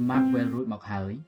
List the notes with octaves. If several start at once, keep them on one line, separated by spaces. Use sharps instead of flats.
C4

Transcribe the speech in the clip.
Maxwell រួចមកហើយ